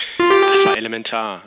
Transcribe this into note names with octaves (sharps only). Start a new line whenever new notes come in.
F4
G4